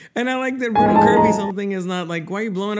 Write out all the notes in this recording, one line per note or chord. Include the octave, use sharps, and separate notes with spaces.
A1 G#2 F3 G#3 G#5
G#5
A5
A#5